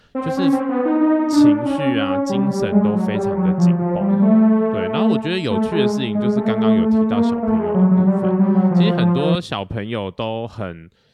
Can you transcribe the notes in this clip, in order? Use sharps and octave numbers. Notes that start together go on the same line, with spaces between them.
C4
C#4
C4
B3
D#4
D#4
D4
C#4
C#4
G3
G3
G#3
F#3
G3
F#3
F3
F3
G3
A3
A3
G#3
G#3
A3
A3
A3
A#3
A3
G#3
F#3
F#3
G3
F#3
G3
F#3
F3